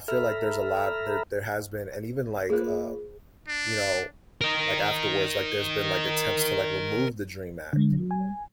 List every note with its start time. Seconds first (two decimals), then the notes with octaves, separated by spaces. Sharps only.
0.08 A4 E5 A#5 B5 F6
2.50 A#3 F4 G#4 B4 C5
3.48 D4
4.41 A#4 D#5
7.73 D3
8.11 G#5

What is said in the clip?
feel like there's a lot there there has been and even like uh you know like afterwards like there's been like attempts to like remove the Dream Act. Mhm.